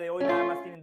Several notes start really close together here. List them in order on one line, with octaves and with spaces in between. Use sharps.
C#4 A3 F4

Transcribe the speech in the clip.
de hoy nada más tienen